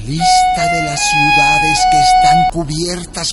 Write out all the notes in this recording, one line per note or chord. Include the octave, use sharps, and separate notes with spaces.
F#5
F5
G#5
F#5